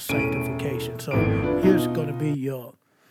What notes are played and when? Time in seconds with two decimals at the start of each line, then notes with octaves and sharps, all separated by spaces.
0.09 E1 A2 C#4 D7 D#7
1.11 G#1 F2 A2 B3 D6 D7
1.43 D4 F4 B4
1.63 B2 D#4 F4